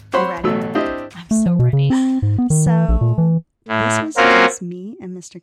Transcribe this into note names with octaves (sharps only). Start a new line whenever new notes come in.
C4 C5 C#5 F#5 B5 C6
A1 B2 F#3 A3 E6
C4 D4 E4 G4 C5 D#5
A3
F3
B2
C#3
C4
G#2
B3
D#3
E3
A#1
A#2
E3
A2
A#3 C4 C#4 F4 F#4 A#4